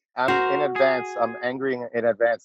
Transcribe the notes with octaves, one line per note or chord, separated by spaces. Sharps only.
F#4 A#4 C5
G#4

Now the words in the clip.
I'm in advance. I'm angry in advance.